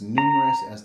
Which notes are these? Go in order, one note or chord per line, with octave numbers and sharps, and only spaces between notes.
A#5